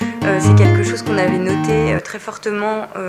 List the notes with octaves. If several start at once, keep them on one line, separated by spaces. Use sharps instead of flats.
A#3
D#3
G#2
F4
A#3
D#3
A#3
D#3
D#2